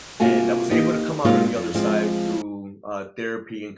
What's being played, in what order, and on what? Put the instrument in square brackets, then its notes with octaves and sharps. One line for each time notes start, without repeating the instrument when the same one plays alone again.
[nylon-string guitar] C3 A#3 F4 F#4 G#5
A#3 D#4 G4
F#3 G#3 A#3 D#4 F4
F2
F3 G#3 C4 F4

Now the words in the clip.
and I was able to come out on the other side through uh, therapy and